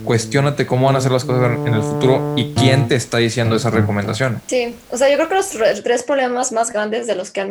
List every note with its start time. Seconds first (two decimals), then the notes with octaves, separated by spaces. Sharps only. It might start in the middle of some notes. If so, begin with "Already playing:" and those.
Already playing: A2
0.79 C3
1.23 D3
2.56 A#2
3.45 A2 C#3
3.74 G#2 D3
4.04 A2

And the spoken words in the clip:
Cuestiónate cómo van a hacer las cosas en el futuro y quién te está diciendo esa recomendación. Sí, o sea, yo creo que los tres problemas más grandes de los que han